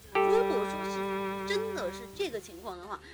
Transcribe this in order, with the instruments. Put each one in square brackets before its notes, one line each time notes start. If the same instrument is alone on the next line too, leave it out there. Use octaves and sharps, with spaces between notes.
[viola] G3 [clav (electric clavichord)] G4 A4